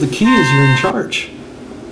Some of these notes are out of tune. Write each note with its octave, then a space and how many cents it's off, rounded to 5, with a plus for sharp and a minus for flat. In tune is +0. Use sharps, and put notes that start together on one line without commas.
C5 +0 A#5 -35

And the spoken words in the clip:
the keys, you're in charge,